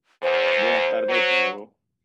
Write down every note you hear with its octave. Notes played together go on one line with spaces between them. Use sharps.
E2 C5
F#3